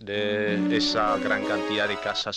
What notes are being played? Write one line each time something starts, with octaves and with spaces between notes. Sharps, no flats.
A2
F#3 D4
C4 B4 C#5
D#4 G#4 C#5 D#5 G#5 A#5
E5 F#5 B5 E6